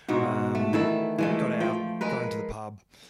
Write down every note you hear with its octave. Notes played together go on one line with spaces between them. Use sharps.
G#2 B2 F#4
A3
D#3 E3 E4 A4
E3 G#3 A3
F3 G5
G#3 A#4 B4